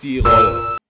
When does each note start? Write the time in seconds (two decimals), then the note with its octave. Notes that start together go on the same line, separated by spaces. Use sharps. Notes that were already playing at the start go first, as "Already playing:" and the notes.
0.20 A2
0.25 A#2 E6